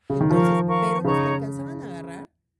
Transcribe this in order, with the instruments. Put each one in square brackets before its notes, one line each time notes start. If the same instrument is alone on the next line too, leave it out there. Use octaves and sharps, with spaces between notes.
[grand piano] C#3
D#3
[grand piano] F3 [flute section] A#4 F5 C#6
[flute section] A#4 F5 C#6
[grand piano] C#3 [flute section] D#4 C#5 A#5 C#6